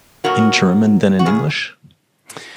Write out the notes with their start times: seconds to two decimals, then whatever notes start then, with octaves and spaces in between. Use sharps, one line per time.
0.24 A#2 F#3 F#4 A#4
1.19 F#4
1.26 E2 C#3 G#4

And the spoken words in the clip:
in German than in English?